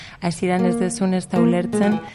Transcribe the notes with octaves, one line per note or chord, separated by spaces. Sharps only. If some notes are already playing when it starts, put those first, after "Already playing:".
A#3
A#3
G#3
F#3
E3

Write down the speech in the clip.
hasieran ez dezun ez da ulertzen,